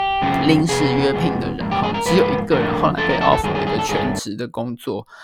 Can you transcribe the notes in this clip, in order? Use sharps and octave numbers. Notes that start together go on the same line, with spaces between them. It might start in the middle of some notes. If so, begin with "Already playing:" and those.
Already playing: G4
F#2 C#3 F3 A3 C4
F2 C3 B3 G#4
F2 C3 F3 G#3 B3
G#2 F3 A#3
G4
G#4
A#4
G#2 F3 A#3 B4
F2 D3 F3 A3 A#4
F2 D3 F3 A3 A4
A#4
A4
A4
G2 D#3 F#3 A3 G#4
G#4
G#4
A4
G2 D#3 F#3 A3 G#4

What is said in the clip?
临时约聘的人哈，只有一个人后来被 offer 了一个全职的工作，